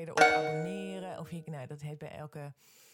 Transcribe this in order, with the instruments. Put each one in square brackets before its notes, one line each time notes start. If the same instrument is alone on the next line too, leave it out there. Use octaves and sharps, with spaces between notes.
[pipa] D#3 F#5